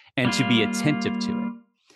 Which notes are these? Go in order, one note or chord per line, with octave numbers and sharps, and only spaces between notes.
G3 A#3 F4